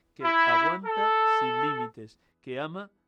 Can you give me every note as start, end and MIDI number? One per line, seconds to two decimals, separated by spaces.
0.23 0.72 64
0.85 1.84 69